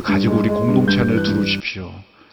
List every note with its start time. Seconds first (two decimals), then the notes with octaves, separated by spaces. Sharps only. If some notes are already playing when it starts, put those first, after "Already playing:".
0.08 G2
0.28 G#3
0.48 G#3
0.68 G2
0.87 G2 G6
1.08 E3
1.17 F#6
1.27 G2